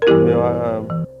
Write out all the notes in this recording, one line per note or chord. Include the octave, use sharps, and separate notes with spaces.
A#4
G2 E3 G3 B3 E4 G4
E3